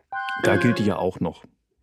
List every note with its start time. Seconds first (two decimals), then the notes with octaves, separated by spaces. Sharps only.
0.12 G5 C6 F#6 G6
0.43 F3 C#4 F4 G#6